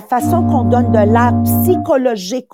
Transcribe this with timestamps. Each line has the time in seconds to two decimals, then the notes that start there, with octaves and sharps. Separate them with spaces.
0.22 G2 A#3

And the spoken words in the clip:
façon qu'on donne de l'air psychologique